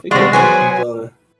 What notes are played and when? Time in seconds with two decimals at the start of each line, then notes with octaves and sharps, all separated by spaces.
0.11 G3 G#3 F#4 D5
0.33 F#3 B3 C5 G#5